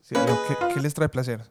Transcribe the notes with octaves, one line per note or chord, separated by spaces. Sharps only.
A#3 C#4 B4
G#4 B4 D#5
F4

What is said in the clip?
Sí, Alejo, ¿qué, qué les trae placer?